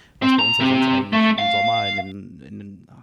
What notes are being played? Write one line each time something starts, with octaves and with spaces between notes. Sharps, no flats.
C4
A#5
C3
A3
F5